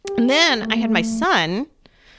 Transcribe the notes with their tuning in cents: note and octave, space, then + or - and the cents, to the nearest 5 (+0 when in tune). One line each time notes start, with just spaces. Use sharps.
G4 +15
A3 +35